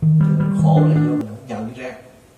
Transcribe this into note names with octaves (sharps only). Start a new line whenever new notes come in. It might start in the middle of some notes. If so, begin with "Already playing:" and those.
D#3
G3
G3
D#3
D4
D4